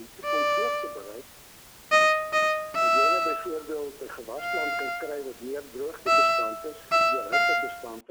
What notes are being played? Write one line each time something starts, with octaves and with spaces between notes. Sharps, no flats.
D5
D#5
D#5
E5
F5
E5
E5
F5